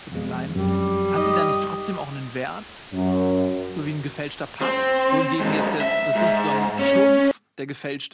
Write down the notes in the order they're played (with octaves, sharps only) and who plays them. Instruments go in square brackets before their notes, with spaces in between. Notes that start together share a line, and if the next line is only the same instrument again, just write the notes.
[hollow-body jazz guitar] F2 G#3
[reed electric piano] F#2 [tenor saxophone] G3
[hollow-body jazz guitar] D#4 [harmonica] D#5
[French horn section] F#2
[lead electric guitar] C4
F2 G#2
E5
G#2
C#4